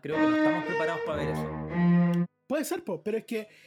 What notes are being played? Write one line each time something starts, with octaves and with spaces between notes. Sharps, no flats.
D#4
A#4
D#2
F3